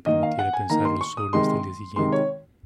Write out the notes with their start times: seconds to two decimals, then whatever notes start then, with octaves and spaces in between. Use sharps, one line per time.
0.06 D#3 A#3 D#4 D#5
0.23 F5
0.39 F#5
0.53 G#5
0.70 D#3 A#3 D#4 A#5
0.85 C6
1.01 C#6
1.17 D#6
1.33 C3 D#3 G#3 D#4 C6
1.96 C3 D#3 G#3 D#4 C6
2.12 C#5